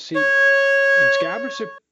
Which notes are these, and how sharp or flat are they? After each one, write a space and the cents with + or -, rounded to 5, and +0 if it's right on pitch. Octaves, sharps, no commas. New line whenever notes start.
C#5 -10